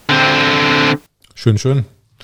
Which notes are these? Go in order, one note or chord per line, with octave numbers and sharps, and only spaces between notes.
D3 C4